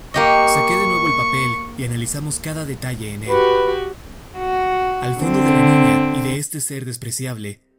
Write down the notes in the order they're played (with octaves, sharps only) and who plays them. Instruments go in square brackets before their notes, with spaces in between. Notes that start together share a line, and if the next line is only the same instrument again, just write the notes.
[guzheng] A#3 G4 D#5 [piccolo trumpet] C#6
[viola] F#4 G4 [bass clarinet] B4
[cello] F#4
D3 C4